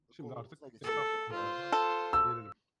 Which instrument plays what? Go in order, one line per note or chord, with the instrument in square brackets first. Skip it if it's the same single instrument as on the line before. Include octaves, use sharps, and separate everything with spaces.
[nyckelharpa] A4
F4 C5
[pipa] A4
[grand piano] E6